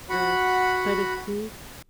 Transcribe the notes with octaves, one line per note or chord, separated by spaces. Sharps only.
F#4 F#5 B5